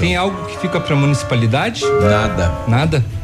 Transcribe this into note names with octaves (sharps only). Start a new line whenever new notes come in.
C#3 G#3
C#4 D4 F5
F#2 G#4 F5 D6
A#3 C4 C5 D#5 E6
A3 C#4